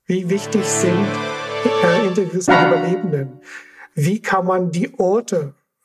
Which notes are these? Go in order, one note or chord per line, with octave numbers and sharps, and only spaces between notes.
A2 D3 A3
B4 C5 D6
A4 C#5 D5
D4 F#4 F5 F#5 A#5 B5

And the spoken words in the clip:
Wie wichtig sind äh, Interviews mit Überlebenden? Wie kann man die Orte